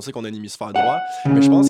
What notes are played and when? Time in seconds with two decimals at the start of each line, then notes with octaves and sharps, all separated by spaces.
0.76 F#5
1.25 C#3